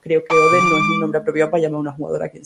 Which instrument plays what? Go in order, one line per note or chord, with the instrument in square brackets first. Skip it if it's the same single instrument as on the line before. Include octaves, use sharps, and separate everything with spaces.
[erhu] D6